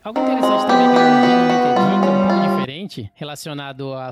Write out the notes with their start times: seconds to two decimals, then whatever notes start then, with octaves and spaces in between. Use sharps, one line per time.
0.15 D#3 C4
0.43 G#3
0.69 B3 G4
0.96 G4
1.23 F#4
1.50 F#4
1.76 G3 F4
2.03 C#4
2.30 F4